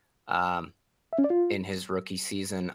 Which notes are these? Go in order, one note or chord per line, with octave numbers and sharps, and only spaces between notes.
E5
C#4
D5
F4